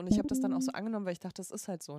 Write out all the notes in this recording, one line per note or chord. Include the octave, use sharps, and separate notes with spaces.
G#3
C#4
D4
C4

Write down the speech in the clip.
und ich habe das dann auch so angenommen, weil ich dachte, das ist halt so,